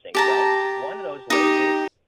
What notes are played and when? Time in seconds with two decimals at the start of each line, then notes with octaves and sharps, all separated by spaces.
0.15 G4 A5 A#5
1.30 D#4 G4